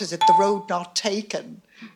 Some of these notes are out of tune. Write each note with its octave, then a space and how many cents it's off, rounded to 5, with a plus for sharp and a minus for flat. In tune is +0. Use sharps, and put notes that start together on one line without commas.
A5 +0